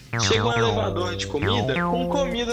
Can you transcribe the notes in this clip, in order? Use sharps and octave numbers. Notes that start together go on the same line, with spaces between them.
A#2
G2
G#2
A#2
A#2
G#2
G2
G2
G#2
C3
F3